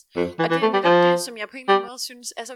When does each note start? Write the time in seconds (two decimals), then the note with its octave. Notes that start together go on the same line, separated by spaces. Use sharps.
0.16 F2
0.39 E3
0.51 E3
0.62 A3
0.73 G3
0.84 F3
1.68 G3